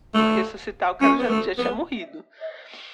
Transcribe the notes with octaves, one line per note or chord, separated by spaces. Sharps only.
A3
C#4
B3
A3
B3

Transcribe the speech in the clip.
ressuscitar, o cara já, já tinha morrido.